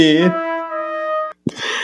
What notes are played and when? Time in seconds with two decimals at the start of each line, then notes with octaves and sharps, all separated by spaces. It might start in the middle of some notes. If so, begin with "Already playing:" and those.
0.20 E4
0.71 D#5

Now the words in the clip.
ele.